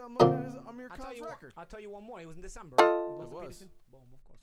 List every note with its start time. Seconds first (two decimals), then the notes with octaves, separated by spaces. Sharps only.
0.20 F2 A#2 D3 A#3 C4
2.78 F4 A4 D#5